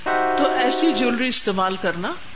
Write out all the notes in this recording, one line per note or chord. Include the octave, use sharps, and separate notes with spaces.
D#4 F#4 G4 C5 E5 F#5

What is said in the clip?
تو ایسی جیولری استعمال کرنا